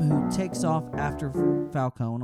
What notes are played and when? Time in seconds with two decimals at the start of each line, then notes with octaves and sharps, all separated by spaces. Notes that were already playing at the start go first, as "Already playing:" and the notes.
Already playing: B3 D4
0.11 B1
0.52 B2
0.93 D2
1.34 D3 F3